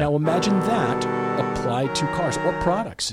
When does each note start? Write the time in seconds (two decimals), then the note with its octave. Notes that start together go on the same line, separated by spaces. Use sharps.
0.24 B2 D#3 G3 F#4 A4
1.83 D#3 F#3 A#4 G#5 A#5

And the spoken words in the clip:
Now imagine that applied to cars or products.